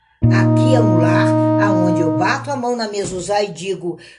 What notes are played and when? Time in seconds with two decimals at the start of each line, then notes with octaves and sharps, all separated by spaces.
0.23 A#2 D#4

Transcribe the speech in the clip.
Aqui é um lar aonde eu bato a mão na mezuzá e digo: